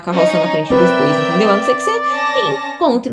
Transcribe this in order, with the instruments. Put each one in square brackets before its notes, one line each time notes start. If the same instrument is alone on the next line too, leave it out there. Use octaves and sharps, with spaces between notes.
[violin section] C#4 D#4
[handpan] C4 B4 [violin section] A#4 E5 G5 [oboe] D5
[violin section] C#4 A5 A#6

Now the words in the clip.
carroça na frente dos bois, entendeu? A não ser que você encontre